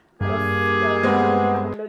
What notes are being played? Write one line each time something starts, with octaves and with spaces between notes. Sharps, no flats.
G2 A#3 G4 G#4
G#3 B3 C4